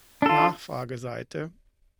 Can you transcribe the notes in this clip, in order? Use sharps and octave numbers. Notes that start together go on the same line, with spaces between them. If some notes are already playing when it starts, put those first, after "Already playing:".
D4 F4 A4